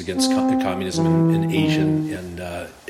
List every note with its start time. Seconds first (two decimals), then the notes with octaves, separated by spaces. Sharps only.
0.16 C4
0.94 E3
1.53 D#3